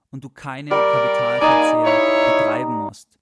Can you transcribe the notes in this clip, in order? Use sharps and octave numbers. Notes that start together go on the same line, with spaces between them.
G3 A#4 D5
A#3 D#4 D5 G#5
E4 C#5